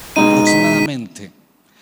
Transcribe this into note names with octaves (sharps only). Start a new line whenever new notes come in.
B2 G#3 D#4 D#7
B6